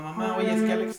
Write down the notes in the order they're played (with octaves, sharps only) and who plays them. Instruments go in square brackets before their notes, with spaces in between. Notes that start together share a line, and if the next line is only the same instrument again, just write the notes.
[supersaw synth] A3